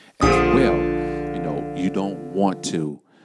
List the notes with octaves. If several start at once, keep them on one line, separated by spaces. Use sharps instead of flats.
A#1 D3 F3 D#6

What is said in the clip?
as well you know, you don't want to,